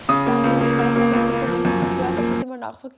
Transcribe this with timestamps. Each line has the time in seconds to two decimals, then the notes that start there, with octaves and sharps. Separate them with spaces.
0.09 C#3 D#6
0.26 A#3
0.44 C#2
0.61 A#3
0.79 A#3
0.96 A#3
1.13 C#2
1.30 A#3
1.47 F3
1.65 F#2
1.82 F#2
2.00 F3
2.17 A#3